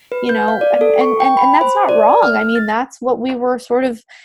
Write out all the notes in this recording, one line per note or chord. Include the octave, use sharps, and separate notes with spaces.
B4
G6
F5
D5
A4
C#6
G5
B5
C5
D5
F6
A6